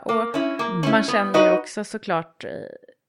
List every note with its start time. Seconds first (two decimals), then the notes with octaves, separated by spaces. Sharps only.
0.09 A#3
0.34 C#4 E4
0.59 A#3
0.83 C#4 E4
1.08 B3
1.34 D#4 F#4 B4 D#5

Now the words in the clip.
Och Mm. man känner ju också såklart eh,